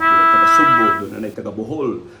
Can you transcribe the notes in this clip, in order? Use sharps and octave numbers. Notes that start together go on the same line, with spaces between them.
E4